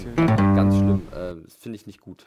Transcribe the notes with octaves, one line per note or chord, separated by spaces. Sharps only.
E3
A2
G2